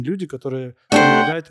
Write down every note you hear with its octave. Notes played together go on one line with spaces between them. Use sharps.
A3 D4 G4 C5 F#5 G5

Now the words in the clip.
люди, которые помогают